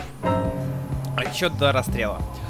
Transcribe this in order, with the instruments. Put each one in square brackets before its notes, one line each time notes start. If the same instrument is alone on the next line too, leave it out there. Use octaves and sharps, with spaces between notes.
[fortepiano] A#1 F#2 C5 A#5 E6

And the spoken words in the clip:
Отчет до расстрела.